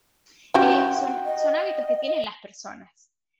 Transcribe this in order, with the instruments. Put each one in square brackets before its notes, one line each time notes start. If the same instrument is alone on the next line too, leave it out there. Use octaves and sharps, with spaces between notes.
[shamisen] C#4 F#4 G4 [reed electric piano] F#5 G5
[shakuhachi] D#5